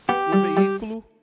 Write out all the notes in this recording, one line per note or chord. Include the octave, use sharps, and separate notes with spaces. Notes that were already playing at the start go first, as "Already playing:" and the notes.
B3 G4
G3
G3